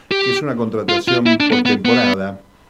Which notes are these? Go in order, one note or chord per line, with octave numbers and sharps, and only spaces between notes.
G4
F4
F4
E4
D4
B3
B3
B3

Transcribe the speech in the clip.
que es una contratación por temporada,